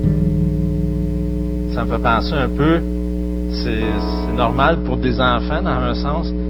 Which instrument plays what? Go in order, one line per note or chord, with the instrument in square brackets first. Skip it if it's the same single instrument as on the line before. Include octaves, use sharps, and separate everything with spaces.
[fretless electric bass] G2 D#3 F3 G3
[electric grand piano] A3 B3 D#4 E4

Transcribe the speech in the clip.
Ça me fait penser un peu, c'est normal pour des enfants, dans un sens,